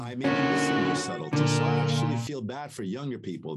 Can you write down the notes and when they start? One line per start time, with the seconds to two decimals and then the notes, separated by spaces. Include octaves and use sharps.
0.24 D3 A#3 C#4 F#4
1.33 A#2 D3 A#4